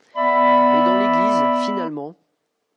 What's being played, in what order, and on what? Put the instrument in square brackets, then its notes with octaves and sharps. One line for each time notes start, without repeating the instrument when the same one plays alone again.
[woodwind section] B3 D5 E5 B5